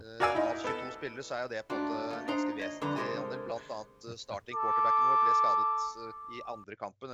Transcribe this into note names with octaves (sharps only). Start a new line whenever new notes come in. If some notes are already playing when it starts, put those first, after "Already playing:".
F#4 A#4 D5 F5 G#5 E6
D#4 E4
B3 A4
G#2 A3 D4 F4 F#4
A3 A#3
D4 D#4 C5 A#5
C#5 D#5
F2 D3 G3 B4 A#5
C3 G#3 G4 A4 A#4 C5
A4 D6